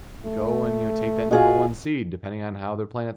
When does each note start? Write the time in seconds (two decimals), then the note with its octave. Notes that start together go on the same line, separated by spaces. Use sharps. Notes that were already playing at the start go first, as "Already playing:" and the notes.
0.25 A3
1.31 F4 F#4 G#4 D#5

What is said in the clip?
go and you know take that number one seed depending on how they're playing at